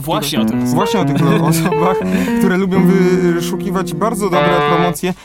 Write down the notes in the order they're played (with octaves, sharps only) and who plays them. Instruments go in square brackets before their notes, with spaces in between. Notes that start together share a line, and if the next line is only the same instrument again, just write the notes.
[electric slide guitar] A2
B2
A#4
C#3
E3
A4
F#2
A#3
[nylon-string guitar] F3 B3
[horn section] D3